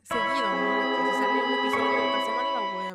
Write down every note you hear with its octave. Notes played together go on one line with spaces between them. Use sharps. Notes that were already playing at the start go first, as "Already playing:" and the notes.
E4 C#5 B5 C#6
C4 G#4
E4 C#5 C#6